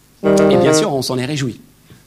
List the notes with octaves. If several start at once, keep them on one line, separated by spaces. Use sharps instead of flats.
D#3 G3
D#3
F3
D#3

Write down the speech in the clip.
Et bien sûr, on s'en est réjoui.